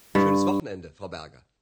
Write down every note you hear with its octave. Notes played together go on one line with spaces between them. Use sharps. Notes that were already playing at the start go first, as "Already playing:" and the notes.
G2